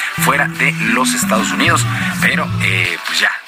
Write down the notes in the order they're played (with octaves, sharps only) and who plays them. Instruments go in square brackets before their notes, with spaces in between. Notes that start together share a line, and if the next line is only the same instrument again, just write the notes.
[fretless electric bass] E3
B3
G3
C#4
A#2
F#3
F3
A2